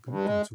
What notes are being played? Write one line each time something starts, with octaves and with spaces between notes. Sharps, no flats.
G2
G#3